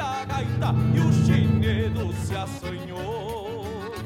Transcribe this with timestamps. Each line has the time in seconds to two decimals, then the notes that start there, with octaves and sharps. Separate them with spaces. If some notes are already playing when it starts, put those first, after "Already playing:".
0.24 E2 G2 B2 D#3 A3